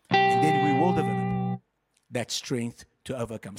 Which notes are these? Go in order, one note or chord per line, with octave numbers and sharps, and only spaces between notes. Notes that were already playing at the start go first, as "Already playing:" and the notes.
B1 G4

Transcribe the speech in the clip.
and then we will develop that strength to overcome.